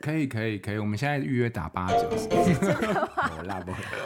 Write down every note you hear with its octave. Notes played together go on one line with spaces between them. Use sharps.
F#4 G4 A#4 C#5 D5 F5
A3 G5
F3 G#3 A3 C#4 F4
G4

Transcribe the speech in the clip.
可以，可以，可以。我们现在预约打八折。真的吗？